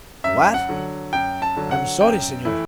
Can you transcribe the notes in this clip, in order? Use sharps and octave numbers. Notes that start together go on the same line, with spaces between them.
F#2 E5
F#5
D3 F#3
F#2 G5
A5
D3 F#3
F#5
F#2 G5
E3 A3 E4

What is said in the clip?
What? I'm sorry, senor.